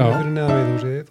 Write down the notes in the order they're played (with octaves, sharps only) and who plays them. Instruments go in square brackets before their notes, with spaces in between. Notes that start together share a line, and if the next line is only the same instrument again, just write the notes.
[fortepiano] A5 F6
[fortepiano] D4 E5 [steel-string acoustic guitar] D#4